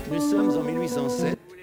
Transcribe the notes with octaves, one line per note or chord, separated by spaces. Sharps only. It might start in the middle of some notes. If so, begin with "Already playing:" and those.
D4
B3
B3
B3
F3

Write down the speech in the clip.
Nous sommes en 1807,